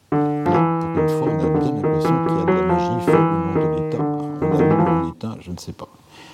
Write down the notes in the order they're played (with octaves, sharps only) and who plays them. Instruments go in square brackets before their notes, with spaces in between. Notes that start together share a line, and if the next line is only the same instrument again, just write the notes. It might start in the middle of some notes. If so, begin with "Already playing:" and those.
[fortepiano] D3
F3
E3
D#3
D#3
D#3
D3
D#3
E3
E3
F#3
F3
D#3
E3
D#3
D3
D#3
D3
D#3
E3
F3
E3